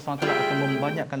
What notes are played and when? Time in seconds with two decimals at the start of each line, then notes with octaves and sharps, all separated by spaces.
0.22 G3 A3 F4 G#4 E5 G5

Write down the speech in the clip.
SWT akan membanyakkan